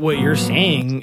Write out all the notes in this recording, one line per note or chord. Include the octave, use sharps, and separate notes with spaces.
A2 F3 F#3 A#3 B3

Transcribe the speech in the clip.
what you're saying